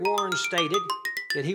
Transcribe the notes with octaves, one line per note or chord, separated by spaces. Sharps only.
A#5
D#6
F6
D7
D6
D#6
C6
A#6
B6
A6